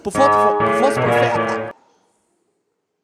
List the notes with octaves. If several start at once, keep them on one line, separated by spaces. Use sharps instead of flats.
G#2
A2
B2
A#2
A2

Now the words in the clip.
Para o falso profeta?